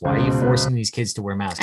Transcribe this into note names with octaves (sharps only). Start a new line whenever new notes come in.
C#2 C5
B2
B2 B4